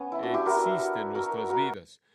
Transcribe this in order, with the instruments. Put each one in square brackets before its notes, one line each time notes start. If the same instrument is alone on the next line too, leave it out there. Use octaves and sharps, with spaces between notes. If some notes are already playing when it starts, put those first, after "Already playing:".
Already playing: [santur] B3 C#4
E4
D4 F#4
E4 G4
F#4 A#4
F#4 A#4
F#4 A#4